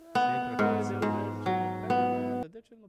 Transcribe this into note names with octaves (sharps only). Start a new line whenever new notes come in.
B3
G#2
G#2
F#3
B3